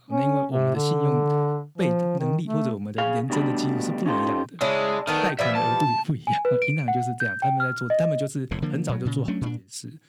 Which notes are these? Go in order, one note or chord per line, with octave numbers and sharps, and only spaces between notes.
C#4
C3
D3
F3
D#3
A3
G#4 F5
D2 B2 G3 D4 B5
C#4 D#4 F4 G4 A4 C5
C#3 G#3 D4 E4
D#3 A3 B3 D4
E3 F3 G3 E5
A5
G#5
B4
D7
F#5
G6
G5
F6
D#5
F1 E2 A2
D3 F3 A#3
A#2 F#3
A#2 C#3
F#3 A3 C#4 D4
A#2 C#4 D4